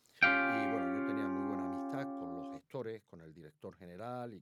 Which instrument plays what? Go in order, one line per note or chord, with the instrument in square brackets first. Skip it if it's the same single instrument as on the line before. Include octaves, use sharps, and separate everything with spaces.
[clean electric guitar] C#4 F4 G4 F5 G5